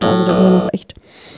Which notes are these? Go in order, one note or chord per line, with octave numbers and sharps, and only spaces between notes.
A2
B1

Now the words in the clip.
Also da gehören auch echt